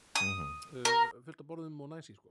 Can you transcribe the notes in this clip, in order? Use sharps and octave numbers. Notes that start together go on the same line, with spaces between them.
D#6
A#4